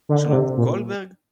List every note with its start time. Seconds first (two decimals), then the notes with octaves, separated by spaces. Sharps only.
0.09 D3
0.28 D3
0.33 C3
0.57 A#2